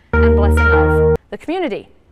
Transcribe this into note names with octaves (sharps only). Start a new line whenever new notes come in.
D#2 A#4
D#2
A#4
D#3